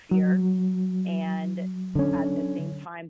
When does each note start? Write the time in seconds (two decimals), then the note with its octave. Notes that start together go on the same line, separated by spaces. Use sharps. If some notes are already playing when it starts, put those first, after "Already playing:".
0.11 F#3
1.95 D3 C#4